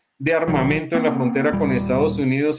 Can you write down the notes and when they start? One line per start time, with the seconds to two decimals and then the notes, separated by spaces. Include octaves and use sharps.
0.48 A#1 A#2 D#3 F#3
0.94 A#3 C4
1.52 D#1 A#2 G3